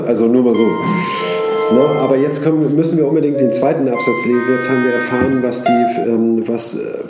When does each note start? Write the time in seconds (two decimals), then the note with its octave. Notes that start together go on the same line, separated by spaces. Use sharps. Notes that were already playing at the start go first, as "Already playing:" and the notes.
0.54 A#4 C6
1.17 D#3 F3 A4
3.32 C#5
3.95 C6
4.33 D#4
5.66 F5